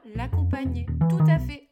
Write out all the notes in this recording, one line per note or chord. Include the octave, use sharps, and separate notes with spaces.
A#1
F2
C4
E1
D#1
E3
D#3
B1